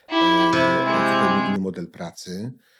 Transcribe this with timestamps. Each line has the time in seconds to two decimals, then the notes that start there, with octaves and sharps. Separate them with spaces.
0.10 E4 G4
0.53 C3 E4
0.85 G#3 E4 G4 C5